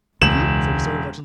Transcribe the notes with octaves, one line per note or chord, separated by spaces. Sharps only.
E1 C#2 E7 F#7